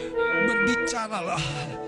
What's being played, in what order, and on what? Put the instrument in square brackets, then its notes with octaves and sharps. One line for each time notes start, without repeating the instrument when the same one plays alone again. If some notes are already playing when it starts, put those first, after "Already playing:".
[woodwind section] A#4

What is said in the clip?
Berbicaralah.